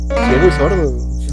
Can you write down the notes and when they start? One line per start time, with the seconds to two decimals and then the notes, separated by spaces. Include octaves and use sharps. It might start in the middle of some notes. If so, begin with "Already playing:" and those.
0.10 C#4
0.16 A#3
0.23 B3
0.29 D3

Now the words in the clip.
ciego y sordo.